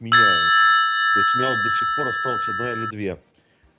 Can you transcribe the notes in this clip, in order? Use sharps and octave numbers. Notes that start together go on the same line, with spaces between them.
E6 G#6 A6